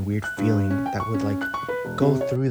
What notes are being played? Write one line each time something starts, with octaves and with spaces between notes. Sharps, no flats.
F#6
G2
C#4
G5
C#6
C#4
F#6
C#6
B4
E1
C3
C#5